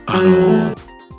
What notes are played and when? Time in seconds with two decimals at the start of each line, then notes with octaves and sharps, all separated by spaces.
0.13 F#3
0.48 A3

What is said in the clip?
あの、